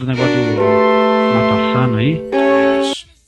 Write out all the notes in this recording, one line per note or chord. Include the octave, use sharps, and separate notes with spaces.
D4 F#4 A#4
A3 G4 B4 E5 A5 C6
A3 C#4 G4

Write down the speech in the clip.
do negócio do Matassano aí. Isso.